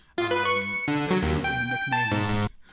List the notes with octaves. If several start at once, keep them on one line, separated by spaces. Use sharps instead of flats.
F4
B4
C#6
C#7
D3
F#3
D#2
G5
G5
A5
G#2
G#2